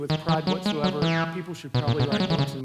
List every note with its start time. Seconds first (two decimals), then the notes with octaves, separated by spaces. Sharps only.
0.10 D#3
0.29 E3
0.47 F#3
0.66 G#3
0.84 F#3
1.02 E3
1.75 B2
1.87 A#2
2.00 B2
2.12 G#3
2.20 F#3
2.30 E3
2.39 C#3